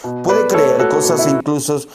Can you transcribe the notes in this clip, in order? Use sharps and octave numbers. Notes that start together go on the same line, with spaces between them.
B2
B2 B4 D5
A3 A4 C#5
A3 F#4 A4
B2
E4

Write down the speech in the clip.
Puede creer cosas e incluso